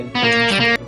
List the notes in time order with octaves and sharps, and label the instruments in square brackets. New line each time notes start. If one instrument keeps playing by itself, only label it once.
[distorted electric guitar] B3
A#3
G3
A#3